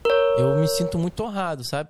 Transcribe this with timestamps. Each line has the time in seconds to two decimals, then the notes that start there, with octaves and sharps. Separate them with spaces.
0.05 A#4 C#5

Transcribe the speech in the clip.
Eu me sinto muito honrado, sabe?